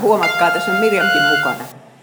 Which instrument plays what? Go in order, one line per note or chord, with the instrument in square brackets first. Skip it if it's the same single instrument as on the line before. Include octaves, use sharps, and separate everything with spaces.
[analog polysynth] F5
[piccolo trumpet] F#6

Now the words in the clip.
Huomatkaa, tässä on Mirjamkin mukana.